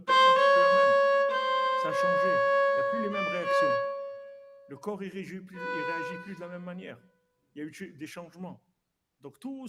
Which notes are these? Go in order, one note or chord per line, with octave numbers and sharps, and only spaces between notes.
C5
C#5
C5
C#5
D5
C#5
B4